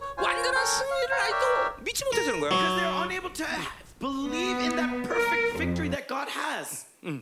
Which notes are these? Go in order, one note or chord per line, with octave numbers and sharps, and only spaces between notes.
C#5
F4 C5 C#5 G#5
A4 A#4 C#5 G5 G#5
F5
C5 F5 F#5 A#5
A#4 C#5 D5 E5 G5
A#4
F#3
B3
A#4
F2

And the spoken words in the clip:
완전한 승리를 아직도 믿지 못해서 그런 거야. Because they are unable to believe in that perfect victory that God has.